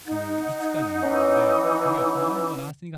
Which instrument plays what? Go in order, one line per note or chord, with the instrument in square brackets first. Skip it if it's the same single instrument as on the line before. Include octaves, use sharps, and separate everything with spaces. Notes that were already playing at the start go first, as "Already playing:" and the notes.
[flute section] D#4 F#5
[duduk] E3 [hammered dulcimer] C#4